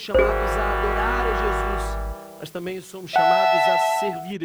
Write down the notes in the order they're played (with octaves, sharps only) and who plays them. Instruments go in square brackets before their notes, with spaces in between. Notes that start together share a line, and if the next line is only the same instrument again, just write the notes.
[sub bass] G#1 [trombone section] E3 G3 A#4 [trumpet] F#4 [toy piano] G#4 C5
[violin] E5 [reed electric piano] F#5 [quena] A5